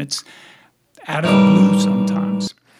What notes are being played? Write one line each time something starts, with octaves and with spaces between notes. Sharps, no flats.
A2 D#3 E3 G3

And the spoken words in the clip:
It's out of the blue sometimes.